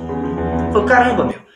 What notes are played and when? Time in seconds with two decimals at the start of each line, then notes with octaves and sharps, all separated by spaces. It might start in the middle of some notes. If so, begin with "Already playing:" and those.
Already playing: E2
0.09 C#3
0.23 F3
0.38 E2
0.52 E2
0.67 E2
0.81 C4
0.95 B2
1.10 G3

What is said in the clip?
Falou, caramba, meu,